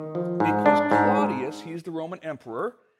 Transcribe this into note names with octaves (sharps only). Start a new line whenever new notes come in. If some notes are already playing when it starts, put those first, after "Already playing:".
Already playing: D#3
F3
G#2
D4
G#2